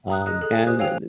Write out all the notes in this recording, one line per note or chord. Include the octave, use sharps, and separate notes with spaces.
A#5 D#6 F#6
G#4 D#5 D#6 F#6
G#4 A4
G#5
G4 C5 D#6 F#6
C#5 F5 G5 G#5 E6 F7